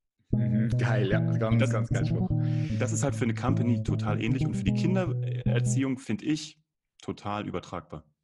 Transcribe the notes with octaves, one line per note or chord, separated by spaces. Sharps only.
B2 G#3
B2
A#2 E3
A#2
A#2 D3
D#3
E3
F#3
A#2 D#3
A2
A2
A2 E3
A2 D#3
D#3
B2 D3
D#3
G3
B2 G#3
B2
B2 G#3
G#3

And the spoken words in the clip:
Mhm, geil, ja, ganz, das, ganz geil Spruch. Das ist halt für eine Company total ähnlich und für die Kindererziehung finde ich total übertragbar.